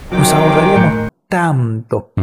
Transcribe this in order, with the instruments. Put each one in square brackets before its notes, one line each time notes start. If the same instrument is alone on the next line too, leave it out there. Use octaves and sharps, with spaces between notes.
[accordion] C3 G5 D6 [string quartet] D#3 G#3 A#3 [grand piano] F#3
[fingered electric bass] A2 [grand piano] F#6 G6 C#7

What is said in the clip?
nos ahorraríamos tantos mm.